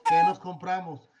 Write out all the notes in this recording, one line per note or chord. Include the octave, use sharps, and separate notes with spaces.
A#5
G#5